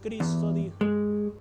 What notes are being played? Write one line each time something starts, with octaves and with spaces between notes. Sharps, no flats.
E2
G#3